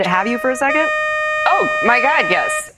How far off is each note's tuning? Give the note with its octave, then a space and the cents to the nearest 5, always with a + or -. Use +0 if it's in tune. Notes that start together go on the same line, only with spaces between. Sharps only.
D#5 -5
D#5 -25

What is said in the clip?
it have you for a second? Oh my God, yes.